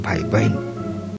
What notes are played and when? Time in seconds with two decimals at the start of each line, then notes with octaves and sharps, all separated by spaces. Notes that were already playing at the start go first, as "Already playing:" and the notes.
Already playing: A#2 F3 G#3
0.10 E4 E5
0.32 F4 F5
0.54 C#4 C#5
0.76 G2 F3 G#3 E4 E5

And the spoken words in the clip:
भाई, बहन,